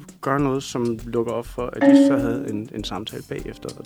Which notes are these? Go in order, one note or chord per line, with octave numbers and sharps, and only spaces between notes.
C#4 D4 C#5 F5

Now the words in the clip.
gør noget, som lukker op for, at de så havde en, en samtale bagefter, og